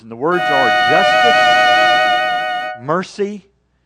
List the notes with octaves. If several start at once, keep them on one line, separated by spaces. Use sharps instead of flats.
D#5 F#5